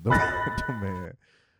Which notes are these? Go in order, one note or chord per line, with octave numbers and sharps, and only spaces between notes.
B5 F#6 A6 A#6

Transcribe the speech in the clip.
De, de är